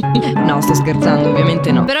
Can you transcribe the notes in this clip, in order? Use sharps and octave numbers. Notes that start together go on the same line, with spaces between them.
C#3 G#5
G#3 B3 D4 A5
B5
C#3 A5
G#3 B3 D4 D5
B4
C#3 C#5
F3 B3